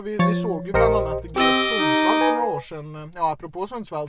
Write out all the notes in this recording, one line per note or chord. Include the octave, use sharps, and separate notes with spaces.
F3 C#5 A6
A#1 G4 A#4 C5 D#5 C#7
C4 G4 D#5 D6 E6
D#4
B4 G#5